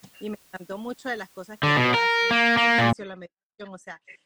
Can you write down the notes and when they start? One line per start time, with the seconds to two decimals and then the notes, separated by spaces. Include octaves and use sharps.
1.63 D3
1.77 B2
1.94 A#4
2.31 A#3
2.57 A#3
2.78 A#2